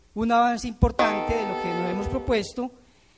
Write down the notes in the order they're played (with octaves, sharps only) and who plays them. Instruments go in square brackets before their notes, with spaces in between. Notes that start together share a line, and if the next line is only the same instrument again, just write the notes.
[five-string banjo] D#3 [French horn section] A#3 B3 G4 [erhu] A4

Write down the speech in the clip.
un avance importante de lo que nos hemos propuesto